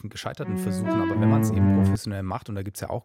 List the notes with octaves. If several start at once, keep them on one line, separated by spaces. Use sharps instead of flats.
F#3
E4
A2
G2